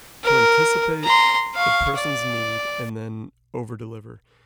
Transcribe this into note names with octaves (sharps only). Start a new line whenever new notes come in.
A#4
A#5 C6
F5 C#6
D5